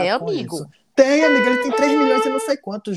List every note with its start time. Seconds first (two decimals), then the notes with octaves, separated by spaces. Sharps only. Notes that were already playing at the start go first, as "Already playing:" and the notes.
1.21 B4
1.70 A4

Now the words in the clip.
é, amigo? isso. Tem, amiga, ele tem 3 milhões e não sei quantos.